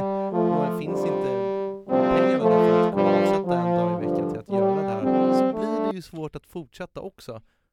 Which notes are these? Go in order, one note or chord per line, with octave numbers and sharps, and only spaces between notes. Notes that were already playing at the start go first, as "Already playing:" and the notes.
Already playing: G3
F3 A3
F2 D3 F3 G3
D2 C3 F3 G3 C4
F3 A3
G2 F3 G3
F3
G2 D3 F3
G3
F2 D3 F3 G3 C4
A3 D4